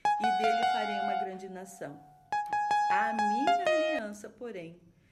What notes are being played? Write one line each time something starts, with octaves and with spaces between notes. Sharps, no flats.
G#5
F#5
F5
F#5
G#5
G#5
G#5
G#5
G#5
F5
D#5